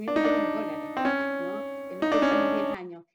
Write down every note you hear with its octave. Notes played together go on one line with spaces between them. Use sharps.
D4
D#4
D4
C4
C#4
D#4
D4
C#4
D4